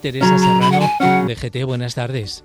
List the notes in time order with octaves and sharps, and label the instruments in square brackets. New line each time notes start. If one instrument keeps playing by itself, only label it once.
[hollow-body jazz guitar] C#3 F#3 C#4 [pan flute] A#5
[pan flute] A#5
B5
F#5
G#5
[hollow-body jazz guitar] C#3 F#3 C#4 [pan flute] F#5